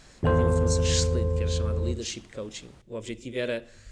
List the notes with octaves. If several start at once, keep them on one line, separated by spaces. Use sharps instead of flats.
G#1 E2 A4 C5